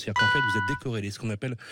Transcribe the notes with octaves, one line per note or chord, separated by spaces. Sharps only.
B5 F#6